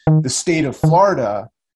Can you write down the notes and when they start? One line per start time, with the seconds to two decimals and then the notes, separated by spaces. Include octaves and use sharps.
0.07 D#3
0.84 D#3